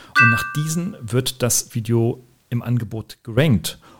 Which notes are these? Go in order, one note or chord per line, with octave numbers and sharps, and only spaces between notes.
D6 F#6 G6 B6 E7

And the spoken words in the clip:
Und nach diesen wird das Video im Angebot gerankt